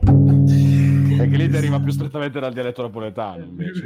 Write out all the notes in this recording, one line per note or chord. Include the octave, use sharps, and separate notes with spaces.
G2 C#3